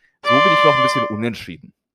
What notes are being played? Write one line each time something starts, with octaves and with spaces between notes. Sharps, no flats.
D5 C6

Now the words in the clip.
So bin ich noch ein bisschen unentschieden.